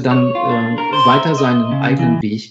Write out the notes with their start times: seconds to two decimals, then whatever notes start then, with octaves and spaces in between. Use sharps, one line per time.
0.11 C#5
0.35 F4
0.50 D4
0.78 A#4
0.93 C5
1.10 E5
1.38 D#5
1.71 C#3
1.99 E3